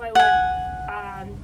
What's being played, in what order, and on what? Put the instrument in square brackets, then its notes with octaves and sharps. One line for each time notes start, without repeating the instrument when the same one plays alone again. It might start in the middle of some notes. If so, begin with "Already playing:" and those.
[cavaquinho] F#5 G#5